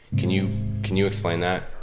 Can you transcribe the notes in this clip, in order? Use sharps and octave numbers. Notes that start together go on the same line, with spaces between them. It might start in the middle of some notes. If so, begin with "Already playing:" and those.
G#2 C3